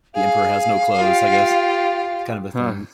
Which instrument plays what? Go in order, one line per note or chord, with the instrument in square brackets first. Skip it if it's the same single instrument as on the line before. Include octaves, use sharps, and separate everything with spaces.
[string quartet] G#4 [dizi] F5
[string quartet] F4 G4